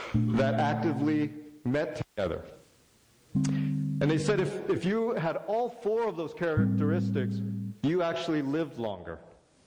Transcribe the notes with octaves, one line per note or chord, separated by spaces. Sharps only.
A#2 A3 D4
D3 G3 C4
A2 G3 C4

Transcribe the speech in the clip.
that actively met together. And they said if, if you had all four of those characteristics, you actually lived longer